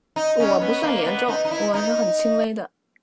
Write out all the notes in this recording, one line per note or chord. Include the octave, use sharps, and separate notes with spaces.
D#4
C#4
B3
A#3
B3
D#4
D#4
E4
D#4